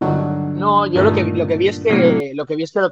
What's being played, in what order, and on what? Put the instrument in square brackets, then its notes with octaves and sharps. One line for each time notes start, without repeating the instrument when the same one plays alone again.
[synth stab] G2 D#3 F#3 [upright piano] D3 D4
[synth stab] G2 D#3 A3 [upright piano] A#2 A#3
[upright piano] A2 A3 [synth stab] C3 F#3 A#3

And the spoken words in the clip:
No, yo lo que, lo que vi es que lo que vi es que lo